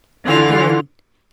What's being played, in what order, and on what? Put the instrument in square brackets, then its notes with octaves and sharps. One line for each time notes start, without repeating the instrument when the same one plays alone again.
[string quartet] D3 E3 F4